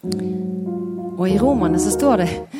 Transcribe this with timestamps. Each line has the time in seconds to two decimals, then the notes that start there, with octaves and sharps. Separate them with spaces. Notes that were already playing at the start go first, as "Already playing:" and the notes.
0.03 G#2 F#3
0.66 F4
0.98 F4
1.29 D#2 D#3 G#3
1.60 D#4 F#4
1.92 F#4 A#4